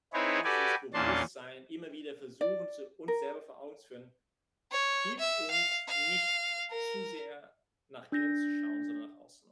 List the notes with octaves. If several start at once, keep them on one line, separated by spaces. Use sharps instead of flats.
C4 D#4 E4 G#4 B4 C#5
F#4 G4 A4 B4 D5 G#5
E2 A#2 C#4 D4 A5 C6
D5
A#4
C#5
E5
F5
F5
A#4
D4 G6 A#6